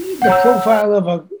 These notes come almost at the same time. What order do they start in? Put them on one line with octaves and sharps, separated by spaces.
F#5 G6 C#5 A#5 E6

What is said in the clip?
the profile of a